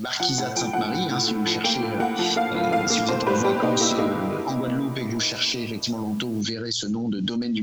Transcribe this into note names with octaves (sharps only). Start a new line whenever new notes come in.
F3 F#5
A2 F#5
F3 G5
F3 F#5
A2
A2
A2
F3
A#3 G5
A2
A#3 F#5
F3
A#3 F5
A2
A2 F5
A#3
B2 C5
G3 B4
G3 G4
A#3 D#4
A#3 E4
A#3 D#4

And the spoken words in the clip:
marquisat de Sainte-Marie. Hein, si vous cherchez, si vous êtes en vacances en Guadeloupe et que vous cherchez effectivement Longto, vous verrez ce nom de domaine du